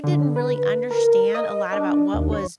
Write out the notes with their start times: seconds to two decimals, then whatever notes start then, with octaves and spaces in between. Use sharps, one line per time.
0.04 D3
0.36 B4
0.91 A#4
1.35 D#5
1.73 D4
2.14 D#2
2.32 C#5